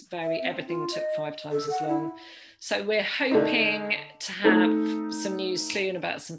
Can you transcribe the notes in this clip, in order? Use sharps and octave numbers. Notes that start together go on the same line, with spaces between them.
E5
C4
F4
D#5
A4
F#5
E4
D3 A3 D#4
A3 C4 D#4 A4